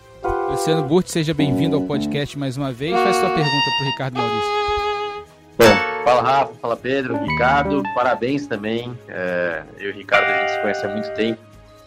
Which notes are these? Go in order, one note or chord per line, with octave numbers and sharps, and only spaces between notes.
F4 G4 B4 F#5
F#2
D2
A#3 F#4
A#5
G#4
A#3 F#4 A4 C#5 F#5 A5
C#4 D4
D#2 B5 C#7
G3
A5
G4 D#5 F5 F#5 D6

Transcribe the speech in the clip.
Luciano Burti, seja bem-vindo ao podcast mais uma vez. Faz sua pergunta para o Ricardo Maurício. Bom, fala Rafa, fala Pedro, Ricardo, parabéns também. É, eu e o Ricardo a gente se conhece há muito tempo